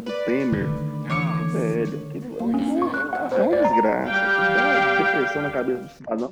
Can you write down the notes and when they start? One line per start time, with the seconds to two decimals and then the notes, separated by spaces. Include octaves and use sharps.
0.06 B4 D5
0.52 D3 D#3 A3
1.10 E3 C#5 D6 C#7
2.40 A#3
2.54 C#4
2.82 C#6
2.94 F#6
3.13 F#5
3.32 C5
3.53 D5
3.65 A#5
4.07 G3 G4 F5 G5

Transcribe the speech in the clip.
Do Temer. Nossa. Velho, aquilo, aquilo é, é, é uma desgraça. Aquilo dá uma depressão na cabeça do cidadão.